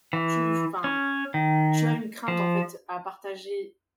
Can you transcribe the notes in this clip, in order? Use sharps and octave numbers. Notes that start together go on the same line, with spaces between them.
E3
C#4
D#3
F3